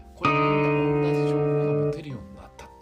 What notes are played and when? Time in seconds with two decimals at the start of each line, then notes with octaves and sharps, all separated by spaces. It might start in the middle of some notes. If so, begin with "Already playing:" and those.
0.25 D3 D#4 D#6